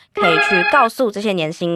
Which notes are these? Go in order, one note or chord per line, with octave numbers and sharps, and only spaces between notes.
G#4
F5
G#5